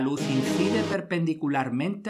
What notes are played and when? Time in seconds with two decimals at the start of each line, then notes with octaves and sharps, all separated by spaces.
0.17 C3 D#3 G#3
0.46 G2 E3 G#3 D#4